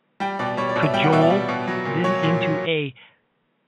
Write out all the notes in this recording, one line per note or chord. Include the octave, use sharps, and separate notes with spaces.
G3 G5
B2 D5
G3 C#5
D5
B2
E5
G3 G5
F#5
B2 E5
D5
G3
B2
F#3
A#2
F#3 C#5
A#2
F#3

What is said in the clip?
cajole them into a